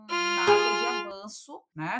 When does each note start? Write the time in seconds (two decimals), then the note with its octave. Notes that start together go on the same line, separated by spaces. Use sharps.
0.10 F4 F6
0.47 G#4